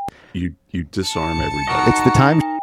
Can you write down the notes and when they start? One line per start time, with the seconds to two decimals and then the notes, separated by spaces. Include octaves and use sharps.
1.07 A5 C#7
1.67 D#4 F#4 A#4 D#5